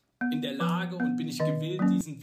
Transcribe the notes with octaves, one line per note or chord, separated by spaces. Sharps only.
B3
F3 B4
B3
D#3 D#5
F#3 A#3 C#4